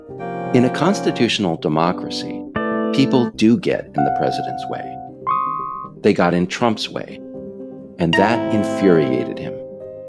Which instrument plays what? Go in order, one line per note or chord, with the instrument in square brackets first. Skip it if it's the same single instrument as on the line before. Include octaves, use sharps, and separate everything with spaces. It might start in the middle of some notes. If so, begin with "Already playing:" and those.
[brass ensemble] F3 C#4 [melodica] A#3 G5
[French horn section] F2 B3 D4
[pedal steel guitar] A3 D5 [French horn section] E4 B4
[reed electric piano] F5 F#5
C6 C#6 D#6
[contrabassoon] A2 [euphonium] C4 [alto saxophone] E4 [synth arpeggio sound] A#5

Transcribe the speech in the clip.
In a constitutional democracy, people do get in the president's way. They got in Trump's way, and that infuriated him.